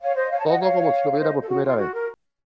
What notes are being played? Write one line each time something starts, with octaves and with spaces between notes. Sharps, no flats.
C#5 F5
C5 D#5
C#5 F5
A5
D#5 F#5
C#5 F5
C#5
C5 D#5
A4
F#4
F4
F#4
A#4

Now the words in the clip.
todo como si lo viera por primera vez,